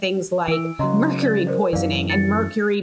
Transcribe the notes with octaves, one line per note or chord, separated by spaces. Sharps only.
E3 E6 D7
C#3 F#3 D#5 A#5 C6
D5 A6
A#4 C5 D5
F#2 E3 D5 F5
D4 A6 C#7